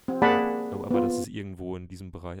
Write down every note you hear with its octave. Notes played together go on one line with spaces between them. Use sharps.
C4
A#3 G#4 D5 F#5 A5 B5
B3 F4